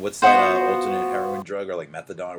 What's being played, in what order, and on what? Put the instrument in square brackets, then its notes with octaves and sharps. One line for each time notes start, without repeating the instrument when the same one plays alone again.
[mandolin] B3 F4 F#4 C5